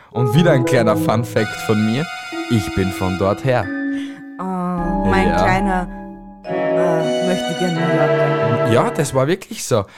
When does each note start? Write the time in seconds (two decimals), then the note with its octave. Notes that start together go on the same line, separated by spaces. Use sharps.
0.15 G#4
0.32 D3
0.44 E4
0.64 B4
0.78 E3
0.91 G#2
1.37 F5 F#5 D#6 F#6
2.32 E4
3.63 C#4 A6
4.78 D1 G3 D4 E4 G#5
6.44 E3 F#3 C#4 D#5 F5
7.00 B3 F#5 F#6
7.76 D3 A3 E4 G4 A#4 E5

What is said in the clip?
Und wieder ein kleiner Fun Fact von mir. Ich bin von dort her. Ah, mein Ja. kleiner äh, möchte gern New Yorker. Ja, das war wirklich so.